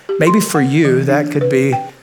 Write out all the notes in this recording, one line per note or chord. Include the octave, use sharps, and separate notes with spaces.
G4
C6
F#5
E3
D4
B4
G5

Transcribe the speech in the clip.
maybe for you, that could be